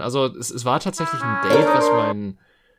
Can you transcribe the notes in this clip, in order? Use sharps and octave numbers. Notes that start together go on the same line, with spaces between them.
E4
C#4
D4 A#4 C5 C#5 D6
D#4
C6